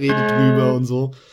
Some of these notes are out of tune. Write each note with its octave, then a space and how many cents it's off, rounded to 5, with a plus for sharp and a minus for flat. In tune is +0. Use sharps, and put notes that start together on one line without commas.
G#3 +40 C#5 -45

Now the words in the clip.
redet drüber und so.